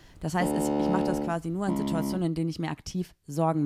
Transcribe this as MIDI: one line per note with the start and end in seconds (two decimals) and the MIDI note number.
0.40 1.27 38
1.68 2.15 37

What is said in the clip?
das heißt, ich mache das quasi nur in Situationen, in denen ich mir aktiv Sorgen